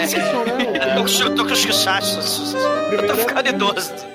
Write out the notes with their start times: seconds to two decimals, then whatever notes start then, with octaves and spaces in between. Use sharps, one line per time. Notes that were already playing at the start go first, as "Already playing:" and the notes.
Already playing: G3
0.13 G3 F5
0.21 D#5
0.28 D5
0.35 D#5
0.51 A#3
0.88 G3
1.25 D4 D5
1.50 C5
1.63 A2
1.71 D5
1.75 D#5
2.00 G3 D#5
2.38 D4
2.54 C5
2.63 D5
2.74 D#4 D#5
3.12 C4
3.49 G3